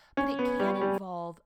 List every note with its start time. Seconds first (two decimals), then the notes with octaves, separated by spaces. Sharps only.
0.17 C#4
0.39 B3
0.60 G3
0.81 G3